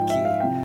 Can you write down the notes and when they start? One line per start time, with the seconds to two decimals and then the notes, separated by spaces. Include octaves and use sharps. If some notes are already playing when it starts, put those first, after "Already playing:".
Already playing: G#2 F3 G5
0.10 E5
0.25 F5
0.40 C3 F3 G5